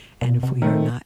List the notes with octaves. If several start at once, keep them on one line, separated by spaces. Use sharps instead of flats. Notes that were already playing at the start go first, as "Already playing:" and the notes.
B2
C3
D#3 A3 C4